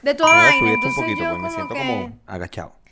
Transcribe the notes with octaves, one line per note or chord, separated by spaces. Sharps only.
B5 D7